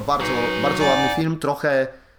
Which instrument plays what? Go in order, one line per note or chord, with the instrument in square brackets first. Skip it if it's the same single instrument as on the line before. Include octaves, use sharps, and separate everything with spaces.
[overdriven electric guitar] F#3 G#4 [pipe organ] D#4 [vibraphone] B4
[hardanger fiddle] D5 [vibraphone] F#5 G#5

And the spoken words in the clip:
Bardzo, bardzo ładny film, trochę